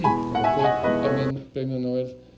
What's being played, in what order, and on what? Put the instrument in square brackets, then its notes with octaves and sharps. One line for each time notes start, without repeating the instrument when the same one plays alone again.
[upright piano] E2 B2 G#3 G#5 B5
F#5
E5 G#5
G#5
D#5 F#5
E2 B2 G#3 B4 D#5
A4 C#5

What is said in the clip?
como fue también premio Nobel